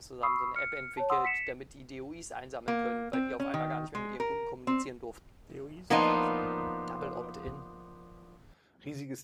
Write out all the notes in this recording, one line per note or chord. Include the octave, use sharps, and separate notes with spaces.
B5 C#6 D#6 E6 C7
F6 C#7
C#5 A5
F#5 C6 D#6 E6
B6 C#7 E7
A#3
C4
C#4
D#3
G#3
A#4
C4
F3 A#3 B3 D4 D#4 F4